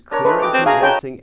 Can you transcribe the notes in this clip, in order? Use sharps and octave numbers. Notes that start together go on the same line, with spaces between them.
D4 A#4 C#5
G#3 A3 B4
F#4 D#5 G5 D6
C4
G#4 D5 F5 A#5
D#4 B4 C#5 G5 A5 A#5